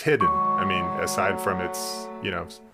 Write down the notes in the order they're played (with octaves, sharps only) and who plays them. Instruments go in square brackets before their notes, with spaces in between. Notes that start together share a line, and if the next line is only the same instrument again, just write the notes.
[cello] D#3 G#3 [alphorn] F#3 [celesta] C#6
[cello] A3